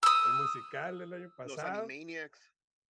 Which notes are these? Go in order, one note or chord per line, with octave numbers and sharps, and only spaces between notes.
D#6 E6